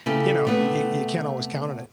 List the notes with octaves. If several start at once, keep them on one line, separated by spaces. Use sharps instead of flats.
C#3 A3 E4 G4 A4
C3 A3 B3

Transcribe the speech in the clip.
you know, you, you can't always count on it.